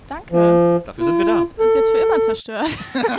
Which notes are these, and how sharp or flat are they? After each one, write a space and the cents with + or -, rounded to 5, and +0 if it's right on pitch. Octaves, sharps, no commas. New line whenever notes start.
F3 -25
F4 -45
A4 +25